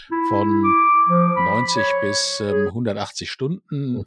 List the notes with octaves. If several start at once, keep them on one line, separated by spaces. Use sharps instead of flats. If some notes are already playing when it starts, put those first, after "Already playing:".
E4
D6
F3
B5
C#5
G#4